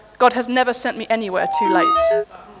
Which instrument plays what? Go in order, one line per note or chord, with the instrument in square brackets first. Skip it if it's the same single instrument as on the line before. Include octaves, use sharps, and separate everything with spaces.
[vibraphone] G5
A#5
E4
D#6
E5
G#4